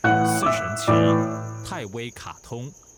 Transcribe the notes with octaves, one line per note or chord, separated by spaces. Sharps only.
A2 E3 F#5 F#6
D6
E5 E6
A2 E3 D5 D6